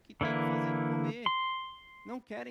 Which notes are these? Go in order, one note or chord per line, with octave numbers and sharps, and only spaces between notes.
D3 E3 A#3 E4
C6